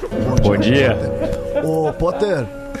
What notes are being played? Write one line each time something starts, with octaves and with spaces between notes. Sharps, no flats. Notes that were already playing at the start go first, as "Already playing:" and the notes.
D#2 G#2 F3 A3 B4 C#5